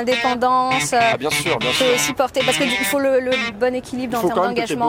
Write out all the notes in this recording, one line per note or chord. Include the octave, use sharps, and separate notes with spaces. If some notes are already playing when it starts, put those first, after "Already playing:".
A#3
D3
C3
D3
C3
D3
D#3
D3
D3
D#3
F3
G3
C4
A#3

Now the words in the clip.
indépendance euh, ah bien sûr, bien peut sûr. aussi porter parce que du- il faut le, le bon Il équilibre en faut quand termes même que tu aies d'engagement.